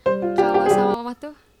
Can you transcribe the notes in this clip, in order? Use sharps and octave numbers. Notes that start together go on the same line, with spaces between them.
G3 C5
F4
D4 F4 G4
G4
G#4
G3 G4